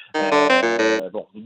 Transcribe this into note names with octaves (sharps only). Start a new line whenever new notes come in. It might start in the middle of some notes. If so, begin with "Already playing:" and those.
D#3
D3
C4
A#2
A2